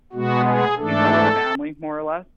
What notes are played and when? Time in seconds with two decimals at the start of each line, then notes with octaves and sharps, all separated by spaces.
0.13 B2 G#3 B3 F#4
0.46 G#4
0.77 G#2 E3 A3 D4 A4